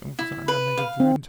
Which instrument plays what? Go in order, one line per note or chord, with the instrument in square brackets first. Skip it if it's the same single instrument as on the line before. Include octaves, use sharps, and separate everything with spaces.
[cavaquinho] E4
B4
F5
[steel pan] C4